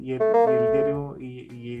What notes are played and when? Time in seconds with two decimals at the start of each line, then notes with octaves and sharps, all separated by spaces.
0.20 A3
0.34 A#3
0.47 A3